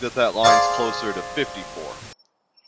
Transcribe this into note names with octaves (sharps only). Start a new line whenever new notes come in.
G#4 C5 D5 F5 A5